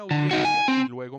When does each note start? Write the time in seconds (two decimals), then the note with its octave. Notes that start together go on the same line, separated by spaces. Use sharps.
0.11 D3
0.31 D#4 F#4
0.45 G#5
0.68 C4